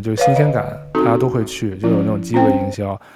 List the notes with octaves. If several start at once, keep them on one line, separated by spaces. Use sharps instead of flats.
B4 C#5 F5
D3 D#5
C4 D#4 F#4 A4
F3 C#4 E4
C4 C#4 C5 G5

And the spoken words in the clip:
就是新鲜感，大家都会去，就有那种饥饿营销。